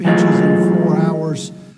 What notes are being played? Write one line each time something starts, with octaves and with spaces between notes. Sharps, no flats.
E3 F#3 G#3 A3 F4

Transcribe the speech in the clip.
inches in four hours,